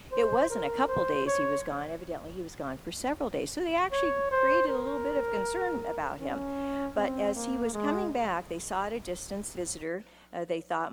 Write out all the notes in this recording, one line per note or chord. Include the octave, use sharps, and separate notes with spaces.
C5
A#4
C5
C#5
C#5
C5
A#4
C#4
C4
A#3
G#3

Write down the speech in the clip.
it wasn't a couple days he was gone. Evidently, he was gone for several days. So, they actually created a little bit of concern about him. But as he was coming back, they saw at a distance visitor uh, they thought